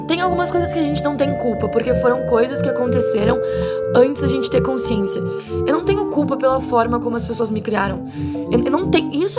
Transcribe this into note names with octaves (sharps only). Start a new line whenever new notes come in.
D#2 D3 F3 D5 F5
F2 D#3 D5 F5
D2 D3 F3
A2 F3 D5 F5
F2 C3 F3
D2 C3 F3 C5 D#5
D#2 D#3
A2 F3 A#4 D5
G2 F3 A4 C5
D2 C3 F3 A4 C5
D2 C3 F3
A2 F3
F2 D3 F3 G4 A#4
D#2 D3 F3 G4 A#4
D2 C3 F3
A2 F3
F2 D#3 F4 A4
D2 C3 D#3 D#4 G4
A2 F3 C4 D#4
D#2 D#3
D#2 D#3 D4
D#2 D3 F3
G2 F3
D2 C3 D#3 C4
F2 C3 D#3 D4
D#2 D3 F3 D4 F4
D#2 D3 F3 C4 D#4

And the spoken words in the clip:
tem algumas coisas que a gente não tem culpa, porque foram coisas que aconteceram antes da gente ter consciência. Eu não tenho culpa pela forma como as pessoas me criaram. Eu, eu não tenho, isso